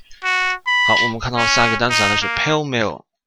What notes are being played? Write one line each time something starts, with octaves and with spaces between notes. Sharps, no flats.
F#4
B5
C#4
D#4
A#3